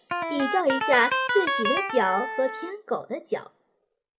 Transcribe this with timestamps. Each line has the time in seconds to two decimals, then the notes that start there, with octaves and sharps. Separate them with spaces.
0.11 F4
0.22 E4
0.40 G#4
0.70 A#4
0.81 A4
0.93 B4
1.12 C5
1.29 B4
1.47 C#5
1.65 C#5
1.77 G4
1.90 A4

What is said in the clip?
比较一下自己的脚和天狗的脚。